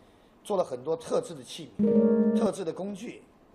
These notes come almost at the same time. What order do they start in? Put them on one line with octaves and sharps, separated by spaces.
G#3 A#4 D5 A3 C#5